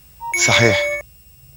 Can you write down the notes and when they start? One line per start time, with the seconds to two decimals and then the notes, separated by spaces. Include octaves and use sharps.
0.21 A#5
0.34 F4 C#7
0.49 D5